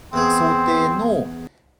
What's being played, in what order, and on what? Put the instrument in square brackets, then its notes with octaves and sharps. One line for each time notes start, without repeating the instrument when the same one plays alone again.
[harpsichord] E2 G#4 [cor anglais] C4